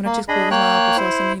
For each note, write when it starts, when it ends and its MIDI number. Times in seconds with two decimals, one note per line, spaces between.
0.05 0.19 58
0.28 0.49 62
0.28 0.49 68
0.28 0.49 75
0.28 0.49 83
0.51 0.97 58
0.51 0.97 73
0.51 0.97 79
0.51 0.97 90
0.97 1.33 64
0.97 1.33 72